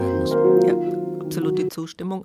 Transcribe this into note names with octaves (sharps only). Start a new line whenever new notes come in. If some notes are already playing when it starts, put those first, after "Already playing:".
Already playing: F#3 A#3 C4 C5
D#3
A#3 A#4
F#3 F#4
A#3
F4
D#3 F4
F#3
D#3
D#3
F#3 F#4